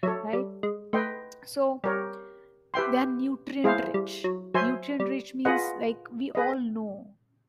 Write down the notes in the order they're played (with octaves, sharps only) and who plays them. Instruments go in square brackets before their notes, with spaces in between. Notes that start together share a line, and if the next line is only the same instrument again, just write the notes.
[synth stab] F#3 [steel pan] A4 C#5 E5
[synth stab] G3
G#3
[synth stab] A3 [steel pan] B4 D#5 G5 C6
[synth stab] G3 [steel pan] G4 A#4 C#5
[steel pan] G4 B4 E5 G5 C6
[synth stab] G#3 [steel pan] E4 G#4 C5 F5
[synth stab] G3
F#3
[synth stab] F#3 [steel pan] C5 E5 G#5 C6
[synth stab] G3
[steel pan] F4 G#4 B4 D#5 F#5
G#4 B4 D#5